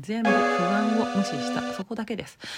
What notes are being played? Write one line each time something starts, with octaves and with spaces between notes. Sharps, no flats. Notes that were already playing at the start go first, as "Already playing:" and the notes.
B3 G#4 C#5 D5 F5 G#5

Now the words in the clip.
全部不安を無視したそこだけです。